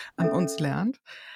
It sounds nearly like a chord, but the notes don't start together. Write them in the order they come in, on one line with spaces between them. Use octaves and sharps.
C#4 E5 A4